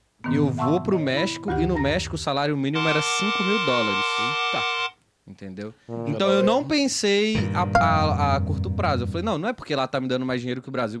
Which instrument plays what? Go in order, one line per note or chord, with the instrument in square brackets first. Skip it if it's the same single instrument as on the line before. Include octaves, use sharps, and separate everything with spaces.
[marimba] G#2 B2 D#3 A#3 B3
E5 F#5 A5 C6 C#6 E6
C#5 D#5
E4 B5
D2 G2 D#3 F#4 G4 F#5
F#2 A#5 A#6
[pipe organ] A#4 F#5 A5 C6 D6
[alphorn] A#2
C5
[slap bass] G2 A#2 D#3
[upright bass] F2 [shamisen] F5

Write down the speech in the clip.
eu vou pro México, e no México o salário mínimo era 5 mil dólares. Eita. Entendeu? Já então eu não pensei a, a, a curto prazo. Eu falei, não, não é porque lá tá me dando mais dinheiro que o Brasil